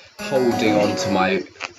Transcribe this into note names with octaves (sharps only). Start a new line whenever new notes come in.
G#3
C#3
B3
F#2
F#3
C#3